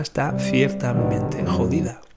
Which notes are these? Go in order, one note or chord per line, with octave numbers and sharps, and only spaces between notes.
C3 G3
B1 B2 D3 D#3 G3
A#1 F2 F#3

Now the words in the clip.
está ciertamente jodida